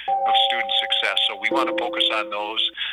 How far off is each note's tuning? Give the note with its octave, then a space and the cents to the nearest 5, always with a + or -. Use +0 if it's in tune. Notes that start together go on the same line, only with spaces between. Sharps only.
C#5 -15 G5 +0
E4 +20 C5 +0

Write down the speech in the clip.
of student success. So we want to focus on those.